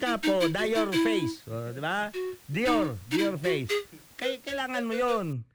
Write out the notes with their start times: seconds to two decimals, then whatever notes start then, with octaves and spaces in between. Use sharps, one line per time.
0.06 E4
0.23 D#4
0.41 E4
0.58 F#4
0.75 E4
0.93 E4
2.14 F#4
2.66 D#4
3.11 D#4
3.18 E4
3.44 F#4
3.69 G#4
4.22 B4
4.48 C#5
4.74 C#5
4.91 B4
5.08 B4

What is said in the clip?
ka po, Dior face, oh, 'di ba? Dior, Dior face. Kay kailangan mo 'yon.